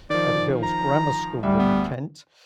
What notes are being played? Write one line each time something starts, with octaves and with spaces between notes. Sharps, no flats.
D#3 F3 D5
A#5
D2 G3 E5
B3